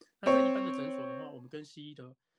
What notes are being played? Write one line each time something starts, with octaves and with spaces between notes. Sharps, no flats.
C4 C#5